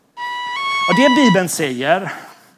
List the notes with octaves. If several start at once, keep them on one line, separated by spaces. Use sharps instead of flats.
B5
C#6
B5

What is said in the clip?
Och det Bibeln säger